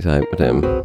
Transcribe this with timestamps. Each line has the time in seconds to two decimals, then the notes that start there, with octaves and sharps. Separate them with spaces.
0.22 A#4
0.42 F#3 A#3
0.63 C4 F#4 G#4 B4 C#5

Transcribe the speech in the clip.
sagt man dem,